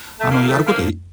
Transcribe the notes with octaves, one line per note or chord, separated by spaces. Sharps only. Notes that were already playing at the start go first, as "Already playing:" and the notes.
A3
E2 A#3
A3
D3 F3 A#3